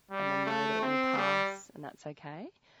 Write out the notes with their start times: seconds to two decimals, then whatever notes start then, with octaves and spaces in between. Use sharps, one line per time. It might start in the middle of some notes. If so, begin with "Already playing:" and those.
0.11 G3
0.46 A3
0.82 C4
1.16 G3